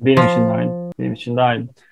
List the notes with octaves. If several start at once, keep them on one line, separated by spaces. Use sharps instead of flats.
F3